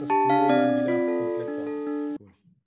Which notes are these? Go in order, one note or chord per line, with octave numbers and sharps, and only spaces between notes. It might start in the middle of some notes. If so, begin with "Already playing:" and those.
Already playing: D4
G4 A5
D4 F5
C4 D5
C4
F4
A4
A4
D4
A4
D4